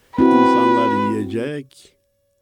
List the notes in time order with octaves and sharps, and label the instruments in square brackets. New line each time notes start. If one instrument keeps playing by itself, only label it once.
[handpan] C4 E4 F#4 [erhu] B4